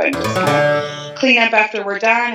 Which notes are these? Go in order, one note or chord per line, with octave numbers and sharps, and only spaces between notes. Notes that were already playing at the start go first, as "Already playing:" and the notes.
E2
A2
F#3
D3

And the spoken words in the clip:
and just kind of clean up after we're done.